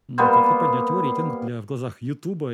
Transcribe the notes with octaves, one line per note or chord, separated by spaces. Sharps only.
G3 A#3 B3 C5